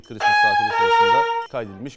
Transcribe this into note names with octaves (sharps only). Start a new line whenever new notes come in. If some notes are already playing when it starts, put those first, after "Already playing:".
G#5
A#4